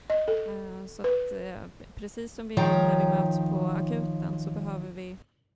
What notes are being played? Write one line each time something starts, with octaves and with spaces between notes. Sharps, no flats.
D#5
A4
B4
D#3 F3 C#5 G5 A#5